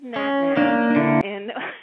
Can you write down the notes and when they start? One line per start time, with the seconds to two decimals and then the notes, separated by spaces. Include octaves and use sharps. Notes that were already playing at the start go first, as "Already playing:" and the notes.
0.16 C#4
0.56 A#3 D4
0.90 D4
0.96 D3 E4